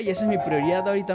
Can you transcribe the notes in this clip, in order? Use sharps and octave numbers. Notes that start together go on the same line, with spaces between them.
C#5
E5
F5
G5
G#5
A#5